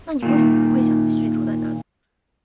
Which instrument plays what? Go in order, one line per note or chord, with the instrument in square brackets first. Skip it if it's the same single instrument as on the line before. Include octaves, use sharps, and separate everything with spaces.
[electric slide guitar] A#2 D#3